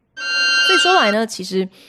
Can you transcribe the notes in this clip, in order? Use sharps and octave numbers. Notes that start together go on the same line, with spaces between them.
F6 G6